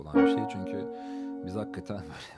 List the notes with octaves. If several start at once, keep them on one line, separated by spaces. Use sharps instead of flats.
A#3 C#4 A#4 F#5